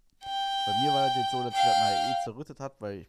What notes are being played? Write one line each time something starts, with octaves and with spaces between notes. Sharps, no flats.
G5
F5 G5